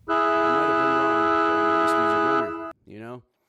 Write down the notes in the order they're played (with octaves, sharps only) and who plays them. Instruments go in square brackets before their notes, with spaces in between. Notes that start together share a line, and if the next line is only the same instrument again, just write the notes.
[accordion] E4 G#4 E6 F#6